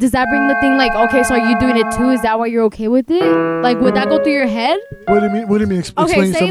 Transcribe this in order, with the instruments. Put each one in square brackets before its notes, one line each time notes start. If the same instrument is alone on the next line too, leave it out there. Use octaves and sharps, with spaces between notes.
[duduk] A3 [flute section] F5 G#5 G6
[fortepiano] E3
G#3
C#5
F5